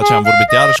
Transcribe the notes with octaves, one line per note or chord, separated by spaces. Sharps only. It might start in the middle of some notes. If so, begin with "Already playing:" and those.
G#4
F5
D#5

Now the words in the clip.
aceea am vorbit iarăși